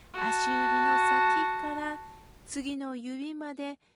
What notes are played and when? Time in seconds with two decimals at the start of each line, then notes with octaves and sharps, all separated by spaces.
0.14 F#4 A5